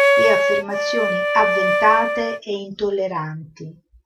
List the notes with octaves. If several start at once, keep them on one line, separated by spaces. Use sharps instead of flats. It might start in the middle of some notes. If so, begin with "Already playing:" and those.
Already playing: C#5
D5